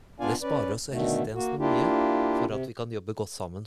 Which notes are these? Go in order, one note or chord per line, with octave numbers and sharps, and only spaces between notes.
B3 D4 F4 D5 F5 G#5
C#4 B4 D5
B2 D3 D#3 A3
A#3 F#4
A#3 D4 E4 F4 G4
C3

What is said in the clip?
Og det sparer oss helsetjenestene mye for at vi kan jobbe godt sammen.